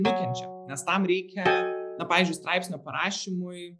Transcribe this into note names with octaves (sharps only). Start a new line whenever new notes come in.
F#3 G#5
F#4 A4 D#5 G5 G#5